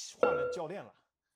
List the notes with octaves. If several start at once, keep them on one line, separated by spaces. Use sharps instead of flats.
B4